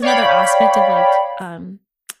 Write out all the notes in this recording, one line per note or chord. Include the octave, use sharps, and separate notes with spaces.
C#5 D5 F5 G5 B5